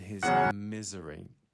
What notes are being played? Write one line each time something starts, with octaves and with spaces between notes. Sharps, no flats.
E2 C#3 F#3 F#5